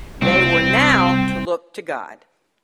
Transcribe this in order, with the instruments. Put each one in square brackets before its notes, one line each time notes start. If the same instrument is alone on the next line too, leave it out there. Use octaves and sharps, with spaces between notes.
[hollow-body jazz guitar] C2 [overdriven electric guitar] C4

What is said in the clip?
They were now to look to God